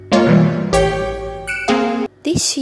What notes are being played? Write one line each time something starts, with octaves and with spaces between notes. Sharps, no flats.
G#3 A#3 F4 C#5
B2 E3 G3
A1 G4 C#5 G5
F#6 C#7 D7 E7
A#3 C4 G#4 F5